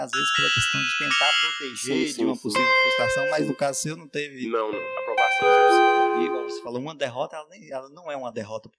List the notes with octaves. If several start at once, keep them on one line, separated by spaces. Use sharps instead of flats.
E6 F#6 G#6 F7
F6 A#6 B6 E7 F#7
F#6
D#7
D6 F6 A#6 C#7 F7 G7
F6 C7 F#7
C5
C5
G5
G#4 B4
F4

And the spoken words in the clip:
Às vezes pela questão de tentar proteger sim, sim, de uma sim. possível frustração, mas no caso seu não teve. Não, não. Aprovação 100%. Bom, e igual você falou, uma derrota, ela, nem, ela não é uma derrota por